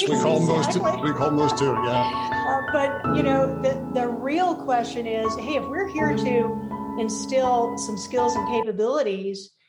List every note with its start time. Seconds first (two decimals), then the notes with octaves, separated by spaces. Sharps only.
0.11 B2 F#3 A3 A5
0.48 B5
0.84 C#6
1.03 E6
1.21 E6
1.40 A5
1.58 B5
1.76 C#6
1.95 A5
2.13 C#6
2.32 A6
2.68 F#6
3.04 E2 C#3 E3 A3 E6
5.25 C#6
5.98 C#2 C#3 A3 A5
6.71 B5
7.44 B5
8.18 A5
8.36 B5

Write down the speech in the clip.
sheets. we call them exactly. those two we call them those too yeah uh, but you know the the real question is hey if we're here to instill some skills and capabilities